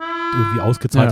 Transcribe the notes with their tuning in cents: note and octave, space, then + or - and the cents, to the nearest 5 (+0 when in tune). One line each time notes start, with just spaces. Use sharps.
E4 +40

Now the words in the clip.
irgendwie ausgezahlt Ja.